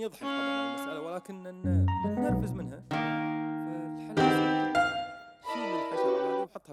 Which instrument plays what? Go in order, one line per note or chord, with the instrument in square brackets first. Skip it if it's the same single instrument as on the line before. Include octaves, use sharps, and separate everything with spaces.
[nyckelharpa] C#4 F5
[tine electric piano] F#2
A#5
G#3
B3
B1
[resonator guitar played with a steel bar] D#3 A#3
[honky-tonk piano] D#3 G4 [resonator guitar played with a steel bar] B3 C4
[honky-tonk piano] F5
[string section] E4 A#4 D5 D#5 A5 B5
C#4 F#4 G4 B4